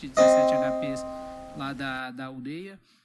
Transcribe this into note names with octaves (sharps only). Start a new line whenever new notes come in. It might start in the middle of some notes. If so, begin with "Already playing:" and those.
C4 D#5